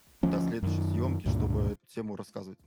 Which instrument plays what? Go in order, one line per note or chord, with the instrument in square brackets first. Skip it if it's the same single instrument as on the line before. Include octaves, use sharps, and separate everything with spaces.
[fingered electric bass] D2 F3 C#4
F#2 D#3
C#2 G2 A#2 D3